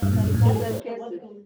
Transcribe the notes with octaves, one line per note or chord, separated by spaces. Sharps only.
G2
A#2
F#2
A2
A3